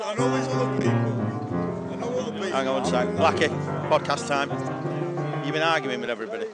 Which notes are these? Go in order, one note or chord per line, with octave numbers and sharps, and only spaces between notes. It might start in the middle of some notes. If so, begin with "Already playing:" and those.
F1 C3
D#2
C3 G#3
G#3
D#2 A#2
G3
G#1 G#2
D3
F2 G#3
C3
G2
G1
G#2
G#3
G2
G2
F2 G#3
G#3
G2 G#3
A#2
F2 D3
F1
F2
F2
A#3
F3
G1 C3
D#3
D3 F3
F3
D3 D#3
D#3
G4
G4
G#3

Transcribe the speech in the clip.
I know these other people. I know other people. Hang on one sec. Blackie, that's podcast time. You've been arguing with everybody.